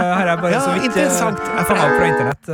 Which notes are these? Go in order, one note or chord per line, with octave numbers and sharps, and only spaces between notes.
D4 F4 A4 A5
G5
G#5
G5
G#5
D4 F4 A4
F#5
B3 D#4 G#4 A5
A#5
A5